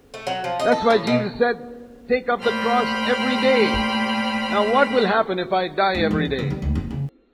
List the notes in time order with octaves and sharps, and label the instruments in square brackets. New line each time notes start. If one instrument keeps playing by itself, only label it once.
[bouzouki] A3
F#3
F3
D#5
A4
A2
B2
[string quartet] A#2 A3 C5 G5 B5 F6
[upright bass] G#2
E2
B1
C#3
G3
D2
F1
C#3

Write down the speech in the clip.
That's why Jesus said, take up the cross every day. Now what will happen if I die every day?